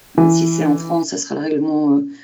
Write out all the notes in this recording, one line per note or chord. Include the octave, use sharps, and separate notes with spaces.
E3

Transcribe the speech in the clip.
Si c'est en France, ça sera le règlement